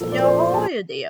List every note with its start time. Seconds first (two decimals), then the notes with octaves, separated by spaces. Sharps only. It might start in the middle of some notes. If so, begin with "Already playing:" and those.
Already playing: A#2 F3 A4 A#4
0.12 D5
0.19 C5
0.54 A5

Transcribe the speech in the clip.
Jag har ju det.